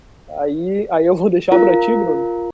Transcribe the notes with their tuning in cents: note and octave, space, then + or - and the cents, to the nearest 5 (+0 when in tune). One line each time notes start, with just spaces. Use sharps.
F4 +0 A#4 +0 A#5 +0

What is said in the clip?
Aí, aí eu vou deixar para ti, Bruno,